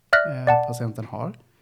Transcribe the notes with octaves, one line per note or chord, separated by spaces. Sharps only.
D5 E5 F6 F#6 A#6 B6
D5 F#5 A5